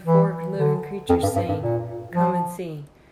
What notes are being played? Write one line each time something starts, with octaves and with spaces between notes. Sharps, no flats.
E3
D3
F2
G2
G2
G2
A#2
F3